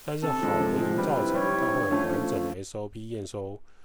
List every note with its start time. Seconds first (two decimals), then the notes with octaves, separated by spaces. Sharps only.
0.23 C3 A4
0.42 F3 G#3
0.60 C3
0.78 F3 G#3
0.98 G3 B4
1.16 C4 E4
1.34 G3 C#5
1.53 C4 E4
1.72 D3
1.91 F3 A3 C#4 F4